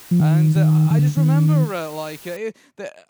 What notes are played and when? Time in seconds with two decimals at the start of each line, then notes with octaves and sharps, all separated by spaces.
0.11 F3
0.20 D#3
0.55 D#3
0.91 D#3
0.99 D3
1.17 D#3